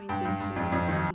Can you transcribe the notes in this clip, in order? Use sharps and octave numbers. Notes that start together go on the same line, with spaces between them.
G2 G5
G2
G2
F2
F2
D#3